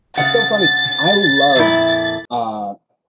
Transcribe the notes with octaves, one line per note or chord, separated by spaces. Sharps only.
C#3 F#5 A6
F2 A#2 E4